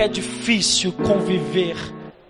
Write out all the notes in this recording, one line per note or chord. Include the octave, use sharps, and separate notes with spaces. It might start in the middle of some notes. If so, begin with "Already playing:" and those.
Already playing: B2 A3 D#5
D#3 F#3 A3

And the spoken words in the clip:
é difícil conviver.